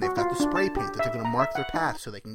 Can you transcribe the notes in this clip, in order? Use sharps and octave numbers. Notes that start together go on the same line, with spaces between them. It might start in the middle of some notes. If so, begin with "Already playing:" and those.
F#4
F4
D4
A5
G4
E5
A#5
E5
F#5
D#4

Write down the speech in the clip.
They've got the spray paint that they're going to mark their path so they can